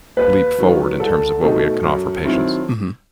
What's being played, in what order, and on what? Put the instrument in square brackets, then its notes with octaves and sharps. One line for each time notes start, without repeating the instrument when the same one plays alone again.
[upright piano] D#2 [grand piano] B4
[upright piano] D#3 F#3
[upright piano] C2 [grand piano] A4
[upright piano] B2 A3 D#4
F#2
D#3 F#3 C4 E4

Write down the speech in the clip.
leap forward in terms of what we can offer patients. Mm-hmm.